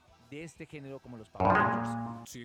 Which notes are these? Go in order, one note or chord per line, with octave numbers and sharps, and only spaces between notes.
F#2
G2
F3
G#3
A#2